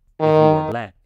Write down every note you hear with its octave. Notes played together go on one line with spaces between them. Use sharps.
D#3